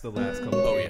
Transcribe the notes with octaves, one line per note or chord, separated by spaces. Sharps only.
B3
C#5